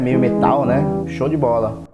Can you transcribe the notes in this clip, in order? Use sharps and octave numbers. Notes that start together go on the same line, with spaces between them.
E3 G#3
C#3
E2 G3